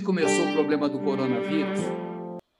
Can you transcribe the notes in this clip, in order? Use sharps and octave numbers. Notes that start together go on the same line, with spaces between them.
G3 D4 G4 A4 D5
G3
F3 A3 C4